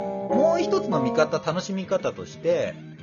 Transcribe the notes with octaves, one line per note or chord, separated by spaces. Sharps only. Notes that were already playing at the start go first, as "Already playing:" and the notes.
Already playing: G3 G4 A#4 E5 G#5
G3 E4 G4 C#5 F5 G#5
G#3
A#3 C5 E5 A#5 C#6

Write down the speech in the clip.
もう一つの見方、楽しみ方として、